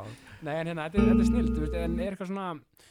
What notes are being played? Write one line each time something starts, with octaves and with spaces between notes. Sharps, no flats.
B1 G#3 A#3 A4